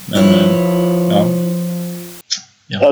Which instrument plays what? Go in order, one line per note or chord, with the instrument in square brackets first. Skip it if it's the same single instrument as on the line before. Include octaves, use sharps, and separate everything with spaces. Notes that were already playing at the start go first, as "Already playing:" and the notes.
[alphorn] F3 [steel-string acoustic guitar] E4 B4 C#5